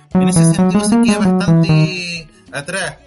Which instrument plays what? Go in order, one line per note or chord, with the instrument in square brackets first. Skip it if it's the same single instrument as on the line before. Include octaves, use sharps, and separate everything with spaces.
[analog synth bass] F#3
E3
F#3
G#3
A#3
G#3
F#3
E3
D#3